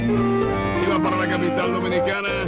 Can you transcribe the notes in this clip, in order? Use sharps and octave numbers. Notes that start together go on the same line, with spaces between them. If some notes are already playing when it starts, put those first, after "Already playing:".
Already playing: A#2
G#4
G4
G2
F4
D#4
G#2 C4
G2 A#3
C4